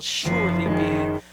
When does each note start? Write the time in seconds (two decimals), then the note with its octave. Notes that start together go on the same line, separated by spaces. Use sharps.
0.25 F#1 F3
0.66 D#3 G#3